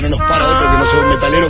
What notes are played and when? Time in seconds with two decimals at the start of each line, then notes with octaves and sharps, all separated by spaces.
0.20 D#4
0.40 C4
0.60 F4
0.81 A#4
1.01 C5
1.21 C5
1.32 C5